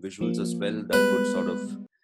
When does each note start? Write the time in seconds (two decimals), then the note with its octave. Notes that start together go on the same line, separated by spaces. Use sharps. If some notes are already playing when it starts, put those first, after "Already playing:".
0.21 F3 A#3
0.93 G3 G#3 B3 B4